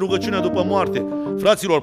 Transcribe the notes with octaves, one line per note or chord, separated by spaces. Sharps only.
G2
A#3
D#4
G2
A4
G3
D4
D4
G3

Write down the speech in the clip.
rugăciunea după moarte. Fraților,